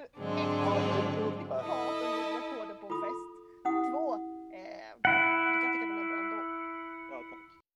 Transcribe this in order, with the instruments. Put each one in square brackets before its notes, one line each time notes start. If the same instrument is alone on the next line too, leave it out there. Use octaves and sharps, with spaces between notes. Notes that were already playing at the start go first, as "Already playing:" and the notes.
[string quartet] G#2 D3 F#3 G#3 C4 D4
E4 A4 D#5
[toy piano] F4 A4 B5 D#6
C#4 E4 G4 F#5 D#6
[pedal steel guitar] E4 F#5